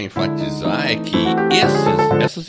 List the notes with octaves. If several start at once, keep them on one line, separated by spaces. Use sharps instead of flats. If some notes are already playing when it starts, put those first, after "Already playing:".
D3 F3 G#3 E4
D#4
E3 A3 C4 D#4
E3 A3 C4 E4
F#4
G4
F#4
D3 F3 G#3 C#4 G4
G#4
A4
A4
D3 F3 G#3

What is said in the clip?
enfatizar é que esses, essas